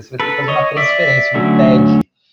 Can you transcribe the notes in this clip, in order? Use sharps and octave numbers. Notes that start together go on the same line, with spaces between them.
A4 B4
C#5 D#5
D5 E5
D3 F#3 A3 C#4